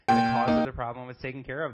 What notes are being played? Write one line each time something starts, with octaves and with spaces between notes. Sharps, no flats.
A#2 G5
A#3 D#4